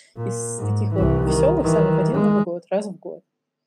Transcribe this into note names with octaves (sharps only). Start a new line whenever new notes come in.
A#2
G#2
C2 E3
D#3
D#3 E3
G#3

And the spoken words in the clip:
из таких вот веселых самых один Новый год, раз в год.